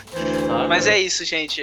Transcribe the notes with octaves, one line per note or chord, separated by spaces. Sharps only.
D2 E3 C5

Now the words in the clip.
saca? Mas é isso, gente.